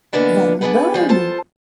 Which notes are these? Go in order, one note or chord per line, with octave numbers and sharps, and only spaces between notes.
D3 E3 A#3 B3 D4 D#4
B3 D4 F#4 G#4 B4 F#5
F3 G3 G#3
F4 A4 C5 A5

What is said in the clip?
Vai mudando,